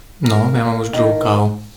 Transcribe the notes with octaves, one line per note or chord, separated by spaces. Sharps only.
A#4
A#3
D#3